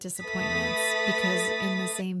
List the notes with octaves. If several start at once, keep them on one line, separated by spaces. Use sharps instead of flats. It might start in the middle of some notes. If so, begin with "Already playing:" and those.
A3 B4 D#6 A6 B6